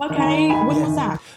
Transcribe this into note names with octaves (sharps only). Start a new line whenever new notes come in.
D#3
A#5 C#6
D#4
D#3 G#5 B5
D#3
D#3